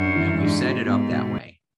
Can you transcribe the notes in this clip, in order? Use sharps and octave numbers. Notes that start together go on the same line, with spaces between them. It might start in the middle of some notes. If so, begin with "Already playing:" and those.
Already playing: F#2 D4
E3
G#2 D4
F#3
G#2 B3
B2